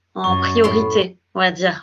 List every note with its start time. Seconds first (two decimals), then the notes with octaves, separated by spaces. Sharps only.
0.24 F#2 C#6
0.64 A2 B3 C6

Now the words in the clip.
en priorité, on va dire.